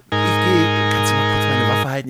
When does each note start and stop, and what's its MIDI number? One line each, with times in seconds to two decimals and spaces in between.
0.12 1.83 44
0.12 1.83 63
0.12 1.83 70
0.12 1.83 80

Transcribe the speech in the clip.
ich gehe, kannst du mal kurz meine Waffe halten?